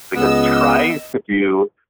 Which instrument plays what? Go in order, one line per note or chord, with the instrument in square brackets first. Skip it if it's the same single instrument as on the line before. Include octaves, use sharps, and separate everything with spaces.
[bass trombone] C#2 [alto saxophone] B3 [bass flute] G#4 [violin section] D#5 E6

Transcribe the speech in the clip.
Because try to do